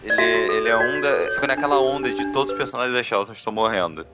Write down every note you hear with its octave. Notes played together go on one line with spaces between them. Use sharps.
D5
F#4 E5
F#4
A4
C#5
F#4 D5
F#4
A4
C#5
D4
D4
G4
B4
D4
D4
G4
B4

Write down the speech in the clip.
Ele, ele é um da. Foi naquela onda de todos os personagens da Shelton estão morrendo.